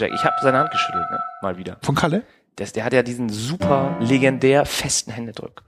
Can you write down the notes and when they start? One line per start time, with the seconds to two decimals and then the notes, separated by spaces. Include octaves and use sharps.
0.10 F5 F#5 E6 F#6
3.60 E3 F3 B3 C#4 D4